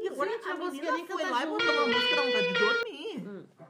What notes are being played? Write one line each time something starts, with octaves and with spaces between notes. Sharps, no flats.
A#4
B4 B5
A#4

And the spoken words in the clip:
E agora Gente, a menina nem foi lá e botou junto. uma música da vontade de dormir.